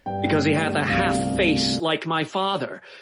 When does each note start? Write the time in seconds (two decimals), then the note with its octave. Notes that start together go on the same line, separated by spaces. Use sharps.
0.06 G2 G5
0.27 D3 A3
0.48 G2
0.69 D3 A3
0.89 C2 F5
1.10 C3 A3
1.31 C2
1.52 C3 A3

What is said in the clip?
Because he hath a half face like my father.